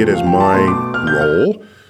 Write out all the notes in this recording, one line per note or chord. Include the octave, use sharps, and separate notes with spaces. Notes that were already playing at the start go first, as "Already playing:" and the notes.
Already playing: E2 C3 F3 A3
F5
G5
A5
B2 A3 C6
D6
F6
G6
F6